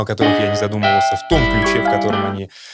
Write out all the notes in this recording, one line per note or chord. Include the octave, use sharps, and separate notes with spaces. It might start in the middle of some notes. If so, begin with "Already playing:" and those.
D4 G#4 D#5 F#5 G#5
E5 G5
G1 G3 E4
G4 C#6 G#6
F5 G#5
A3 G4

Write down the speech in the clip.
о которых я не задумывался в том ключе, в котором они